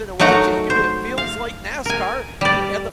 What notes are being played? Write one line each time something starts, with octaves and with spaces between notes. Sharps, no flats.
F#3 A3 D#4 F#4 A#4 F#5
C5
F5
A#4 G#5
G3 D5